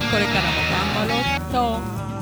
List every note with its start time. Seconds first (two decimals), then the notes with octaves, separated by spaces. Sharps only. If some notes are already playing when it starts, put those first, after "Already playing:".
0.01 A#3
0.31 E3 D4
0.43 F#3 D#4
0.71 C#2
1.09 C#4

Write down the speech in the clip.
これからも頑張ろうと。